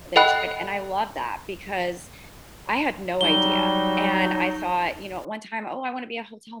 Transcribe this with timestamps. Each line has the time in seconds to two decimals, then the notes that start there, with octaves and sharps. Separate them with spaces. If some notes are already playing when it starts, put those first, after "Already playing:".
0.16 A4 D#5 F#5 G5 B5 F#6
3.21 F#3 G3 D#4 G7